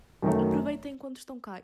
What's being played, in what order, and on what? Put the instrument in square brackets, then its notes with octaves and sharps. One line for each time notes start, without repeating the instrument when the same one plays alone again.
[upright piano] F#2 D#3 F#3 A3